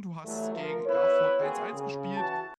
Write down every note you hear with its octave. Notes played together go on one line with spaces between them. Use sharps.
E3 F#3 G3 A3
F3 A#4
B3 E4 B4 C#5
A#3 C4 F#4 G#4
C#3
E3 F#4 A5